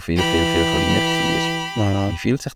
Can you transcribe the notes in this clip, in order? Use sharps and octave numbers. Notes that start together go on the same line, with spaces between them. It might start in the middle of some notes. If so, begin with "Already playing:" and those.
E3 G4 B5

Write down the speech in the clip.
viel, viel, viel kleiner war. Wie fühlt sich